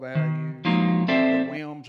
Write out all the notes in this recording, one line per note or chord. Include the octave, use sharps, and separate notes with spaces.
D#3
F3 F#3 G#3 A#3 D#4
C4 A4 C5 D5 E5